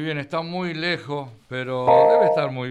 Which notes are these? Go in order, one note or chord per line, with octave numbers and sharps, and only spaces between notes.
A#4 C5 D#5 F5 A5 A#5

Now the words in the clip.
bien. Está muy lejos, pero debe estar muy